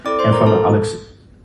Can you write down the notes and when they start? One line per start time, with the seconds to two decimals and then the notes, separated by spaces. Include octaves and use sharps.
0.05 C4 E4 A4 D5 D6
0.19 C5 C6
0.33 A#4 A#5
0.46 A4 A5